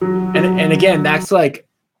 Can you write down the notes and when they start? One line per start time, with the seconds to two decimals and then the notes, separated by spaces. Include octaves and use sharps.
0.01 F#3
0.35 F#3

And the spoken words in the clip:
And and again, that's like